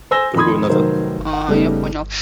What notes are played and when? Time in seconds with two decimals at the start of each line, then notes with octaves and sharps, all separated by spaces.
0.11 C5 G#5 E6 A#6 G7
0.35 F2 D#3 B5 C6 D#6 G#6
0.70 F1 D#3 F#3 A#4 C5
1.33 F#5
1.48 C#3 G3 A3 B3 D#4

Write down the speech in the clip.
другую назад. А, я понял.